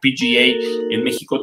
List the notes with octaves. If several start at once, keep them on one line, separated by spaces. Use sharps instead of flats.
A#3 A#4
F#4 A4
A#4
A#3
D#4
D#4
F#4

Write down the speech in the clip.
PGA en México.